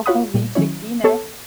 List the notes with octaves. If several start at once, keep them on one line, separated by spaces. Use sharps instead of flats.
F4 F#4 C#5 F#5 B5 D#6
A#2 G3
D#3 F#3 C#4 E4 C#5
B3 G4 A4 C#5 A5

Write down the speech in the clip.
o convite aqui, né,